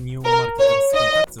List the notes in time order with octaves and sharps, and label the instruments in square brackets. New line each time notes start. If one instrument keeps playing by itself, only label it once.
[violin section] A#4
C#5
D#5